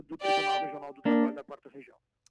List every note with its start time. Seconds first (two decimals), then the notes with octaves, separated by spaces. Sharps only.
0.22 G4 D5 G5
1.05 A#3 D4